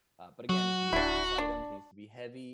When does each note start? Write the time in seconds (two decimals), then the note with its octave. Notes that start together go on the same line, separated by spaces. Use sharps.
0.49 F#3 F#4
0.93 D1 D4 E4
1.38 D4